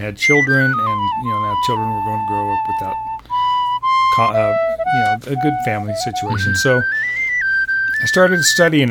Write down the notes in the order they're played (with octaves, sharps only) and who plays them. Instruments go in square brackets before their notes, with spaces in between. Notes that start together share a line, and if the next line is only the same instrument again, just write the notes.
[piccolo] C7
B6
G6
F#6
D#6
C6
B5
A5
C6
B5
A5
B5
C6
E5
E5
F#5
F#5
E5
F#5
F#5
A5
F#6
G6
F#6
G6
A6
B6
C7
B6
G6
G6
A6
F#6
G6
A6